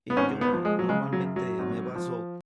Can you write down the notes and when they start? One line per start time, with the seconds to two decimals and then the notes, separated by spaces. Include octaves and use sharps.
0.10 B3
0.17 G#1 C#4
0.41 B3
0.53 F3
0.65 G#3
0.79 F#3
0.89 C#3 G#3
1.13 F#3
1.24 F#2
1.36 F#3
1.59 G#1
1.95 F3